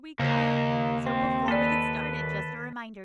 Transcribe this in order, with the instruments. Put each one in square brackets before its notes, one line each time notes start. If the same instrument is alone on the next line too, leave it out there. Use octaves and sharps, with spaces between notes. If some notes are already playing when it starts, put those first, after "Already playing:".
[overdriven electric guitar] D#2 [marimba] C#3 [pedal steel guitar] A#3
[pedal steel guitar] C4
[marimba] A#3 D5 [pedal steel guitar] A4 B4